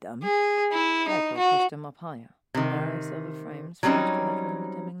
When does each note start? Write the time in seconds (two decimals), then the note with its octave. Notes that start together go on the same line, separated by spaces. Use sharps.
0.23 G#4
0.72 E4
1.07 D#4
1.37 F#4
2.55 C3 D#3
3.83 F#3 G3 C4 C#4 D#4